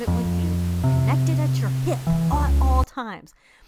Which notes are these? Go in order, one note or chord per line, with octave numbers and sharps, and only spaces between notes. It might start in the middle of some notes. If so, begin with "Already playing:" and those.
F2
C3
E3
C#2